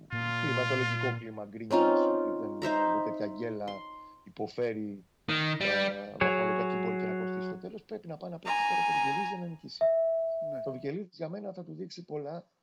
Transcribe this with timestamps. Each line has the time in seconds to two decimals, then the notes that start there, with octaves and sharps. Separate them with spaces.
0.13 A#2 F4
1.71 C4 C#4 D#4 F4
2.62 D#4 C5 E5 A#5
3.68 C6
5.29 D#3
5.61 G3
6.21 F#3 G#4 C#5
8.46 G#5 A#5
9.81 E5